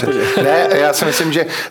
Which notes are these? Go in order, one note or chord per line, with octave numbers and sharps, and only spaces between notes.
G4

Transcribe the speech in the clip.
úplně. Ne, já si myslím, že